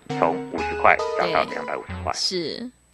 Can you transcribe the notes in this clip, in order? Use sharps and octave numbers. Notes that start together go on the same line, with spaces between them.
D3 C4 A#4 F#5 A#5 C#7
D#2 G#4 G#5 F#6 D#7 E7
A4 A#4 D#5 A5 B5 D#6
B4 B5
F2 F#3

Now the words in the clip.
从五十块涨到对。两百五十块，是，